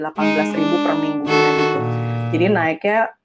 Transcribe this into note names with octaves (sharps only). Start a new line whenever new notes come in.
G#3 D#4
D4
D#3 F#4 A4
A#2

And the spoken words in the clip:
18 ribu per minggunya gitu. Jadi naiknya